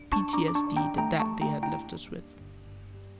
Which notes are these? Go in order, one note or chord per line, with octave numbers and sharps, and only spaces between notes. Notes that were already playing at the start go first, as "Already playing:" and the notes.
D4 A5 C#6
C#6
D4 A#5 D6
D6
D4 A5 C#6
D4 G5 A#5
A3 G5 A#5
A3 A5 C#6
A3 G5 A#5
E4 G5 A#5